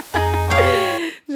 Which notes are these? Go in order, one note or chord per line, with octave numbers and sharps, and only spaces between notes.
F2 D#4 G#4 D#5 A#5
C#5 F5 G5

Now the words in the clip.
ah ouais, non.